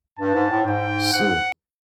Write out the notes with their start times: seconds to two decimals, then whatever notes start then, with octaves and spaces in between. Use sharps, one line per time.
0.18 G2 A5
0.34 G#2
0.50 A2
0.65 G#2 G5
1.13 G#2 F#5